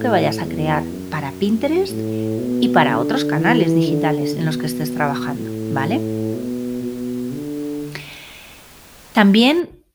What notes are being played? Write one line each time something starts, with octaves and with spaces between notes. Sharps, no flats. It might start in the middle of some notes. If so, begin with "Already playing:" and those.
Already playing: A2
E2
F#2
A2
B2
D3
E3
D3
B2
A2
B2
B2
D3